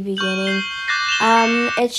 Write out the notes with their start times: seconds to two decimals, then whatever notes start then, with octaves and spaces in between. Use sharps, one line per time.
0.17 C#6 F6 G6 F#7
0.45 G6 C7 G7
0.88 D6 F#6 G6 A6 A#6 C7
1.09 E7 F7 G7
1.36 C#7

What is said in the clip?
beginning. Um, it's